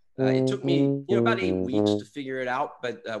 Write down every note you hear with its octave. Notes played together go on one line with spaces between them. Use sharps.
C3
C#3
A#2
F#2
G#2